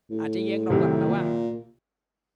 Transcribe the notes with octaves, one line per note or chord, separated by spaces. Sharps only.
A2
C2 C3 D#3 F#3 C4
A#2